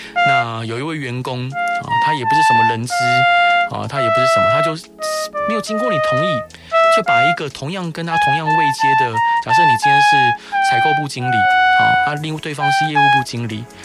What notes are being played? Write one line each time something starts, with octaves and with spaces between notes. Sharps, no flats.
F5
F5
A#5
A5
F5
E5
D#5
D5
D#5
E5
F5
G#5
A5
A5
A#5
A5
G#5
G5
F#5
G5
G#5